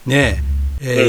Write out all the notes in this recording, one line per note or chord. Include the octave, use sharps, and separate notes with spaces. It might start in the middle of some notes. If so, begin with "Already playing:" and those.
C#2